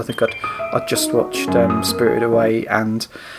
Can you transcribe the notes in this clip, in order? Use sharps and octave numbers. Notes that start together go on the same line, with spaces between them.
G7
D7
D#6
E5
D#4
F#4
C#4
F#2
D#6
A#3
G#5
A#1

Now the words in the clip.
I think I'd I'd just watched um, Spirited Away and